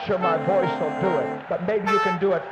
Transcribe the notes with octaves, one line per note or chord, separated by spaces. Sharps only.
D3 A3 C4 A4
A#4
A#4
A4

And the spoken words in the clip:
sure my voice will do it, but maybe you can do it